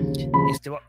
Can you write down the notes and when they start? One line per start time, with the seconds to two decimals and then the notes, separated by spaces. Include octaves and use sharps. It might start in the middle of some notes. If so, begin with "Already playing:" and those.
Already playing: D#2 C#3 F3
0.33 C#3 F3 B5